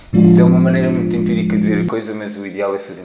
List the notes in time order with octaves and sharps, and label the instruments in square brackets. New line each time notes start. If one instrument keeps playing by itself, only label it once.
[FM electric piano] A2 F3 G#3 D4 F4